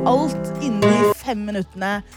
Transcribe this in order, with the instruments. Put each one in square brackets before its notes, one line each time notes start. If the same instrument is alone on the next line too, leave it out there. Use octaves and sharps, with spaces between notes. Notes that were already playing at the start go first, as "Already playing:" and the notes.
Already playing: [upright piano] E3 G3 C4
[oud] G#3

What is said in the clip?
Alt innen de fem minuttene